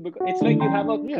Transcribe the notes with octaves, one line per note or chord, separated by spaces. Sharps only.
F#4
D3 D#3 A3 D4 E4
E3 C#4 G5 A#5 C6
D4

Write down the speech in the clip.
bec- it's like you have a Yeah.